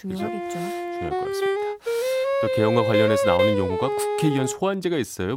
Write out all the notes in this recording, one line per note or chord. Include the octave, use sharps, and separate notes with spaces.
F4
F#4
G4
G4
G#4
A#4
C5
C#5
C5
C5
C#5
C5
C5
B4
A4
G#4
G#4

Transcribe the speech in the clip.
중요하겠죠. 중요할 것 같습니다. 또 개헌과 관련해서 나오는 용어가 국회의원 소환제가 있어요.